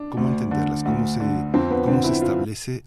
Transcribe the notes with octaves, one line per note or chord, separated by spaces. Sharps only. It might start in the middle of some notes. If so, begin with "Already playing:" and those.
Already playing: D4
D2
D3
D2
D3
F2 C4
B3
D3 C4
E4
F4